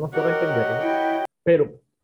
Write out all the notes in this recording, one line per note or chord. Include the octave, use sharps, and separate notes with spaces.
F#4 G4 A#4 C#5 D#5 F#5
E4 G5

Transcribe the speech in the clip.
nosotros a entenderlo. Pero